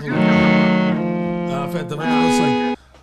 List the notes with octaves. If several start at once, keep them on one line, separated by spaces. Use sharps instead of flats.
D#3 F#3 A3
F3
B3 G#4